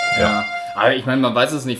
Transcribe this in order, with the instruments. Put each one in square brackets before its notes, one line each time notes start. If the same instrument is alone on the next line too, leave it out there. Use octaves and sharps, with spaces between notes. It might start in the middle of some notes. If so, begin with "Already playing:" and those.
Already playing: [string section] F5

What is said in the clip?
Aber Ja. aber ich meine, man weiß es nicht.